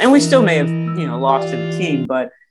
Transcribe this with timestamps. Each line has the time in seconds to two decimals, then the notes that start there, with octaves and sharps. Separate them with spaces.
0.11 E3 E4 A#4 D#5
0.88 E6
1.28 E3 F4 G4 D5 F5